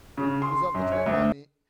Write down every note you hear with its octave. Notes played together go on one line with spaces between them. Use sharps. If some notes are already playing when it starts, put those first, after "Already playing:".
C#3
C6
F#2
C#5
D2